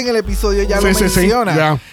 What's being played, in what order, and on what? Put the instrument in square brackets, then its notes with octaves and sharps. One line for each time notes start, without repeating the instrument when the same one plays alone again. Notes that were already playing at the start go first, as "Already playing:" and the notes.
[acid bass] G1
[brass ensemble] F#3 B4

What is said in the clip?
en el episodio ya Sí, lo sí, sí, menciona.